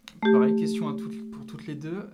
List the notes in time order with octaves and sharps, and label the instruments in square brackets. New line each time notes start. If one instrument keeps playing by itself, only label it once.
[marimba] A3 G4